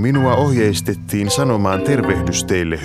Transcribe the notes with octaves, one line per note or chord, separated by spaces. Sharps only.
G2 A#2 E3
B3
B4 C5 G5 C6
C4 D4 G4 A#4 E5 F#6
D#2 A2 F3 C5 A#5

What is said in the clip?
minua ohjeistettiin sanomaan tervehdys teille,